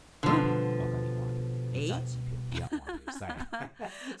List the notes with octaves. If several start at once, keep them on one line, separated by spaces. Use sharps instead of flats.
B2 D3 F3 G3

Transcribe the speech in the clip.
嗯金我给你换回来，你揸机票去遐换袂使。